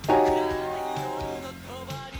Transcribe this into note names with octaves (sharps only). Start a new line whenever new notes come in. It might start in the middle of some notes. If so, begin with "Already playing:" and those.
D#4 F#4 G4 C#5 G#5 A#5